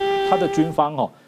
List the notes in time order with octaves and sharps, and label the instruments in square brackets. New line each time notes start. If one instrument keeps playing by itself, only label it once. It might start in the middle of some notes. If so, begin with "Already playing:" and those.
Already playing: [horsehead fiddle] G4